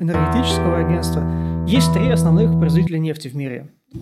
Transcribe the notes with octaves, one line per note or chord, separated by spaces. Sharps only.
E2
G4
E3